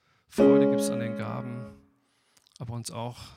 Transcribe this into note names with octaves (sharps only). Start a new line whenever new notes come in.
G#3 C#4 G#4